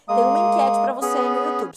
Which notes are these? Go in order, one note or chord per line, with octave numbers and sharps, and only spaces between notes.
G#3 A#3 D#6
B3 C#4 G#4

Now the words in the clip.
Tem uma enquete para você aí no YouTube.